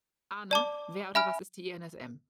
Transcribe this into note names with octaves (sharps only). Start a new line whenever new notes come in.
D5 A5 D6
E5 G#5 B5 F6